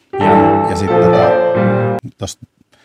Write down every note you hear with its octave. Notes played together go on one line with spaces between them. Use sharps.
G4
G2 E3 G3 A4
A#2 F3 A4
D5
C5
A#2 G3